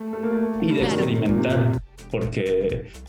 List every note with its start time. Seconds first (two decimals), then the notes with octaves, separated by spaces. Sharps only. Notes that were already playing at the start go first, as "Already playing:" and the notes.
Already playing: A3
0.13 A3
0.23 A#3
0.32 A3
0.71 G3
0.81 F#3
0.90 D#3
1.00 C3
1.29 A#2
1.38 C3
1.48 A#2
1.57 C3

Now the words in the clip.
y de experimentar, porque